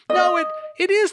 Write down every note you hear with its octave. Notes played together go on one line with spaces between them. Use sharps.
D#5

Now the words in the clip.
No, it, it is